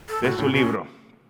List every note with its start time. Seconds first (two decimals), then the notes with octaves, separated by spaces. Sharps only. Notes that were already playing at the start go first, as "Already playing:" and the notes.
0.09 A4
0.23 A2 F#4
0.39 A2 C#4
0.54 B2 C#4